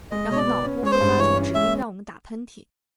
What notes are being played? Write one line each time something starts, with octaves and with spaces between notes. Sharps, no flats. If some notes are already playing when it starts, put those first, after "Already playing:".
G#3 D#5
B2 C#5
D5
B3
C#4
G#3 C#5
C5
G2
E3 C#5
C#4
G#3 E5